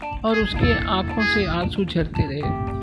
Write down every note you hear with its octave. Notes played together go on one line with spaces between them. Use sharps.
G#4
A4
G#4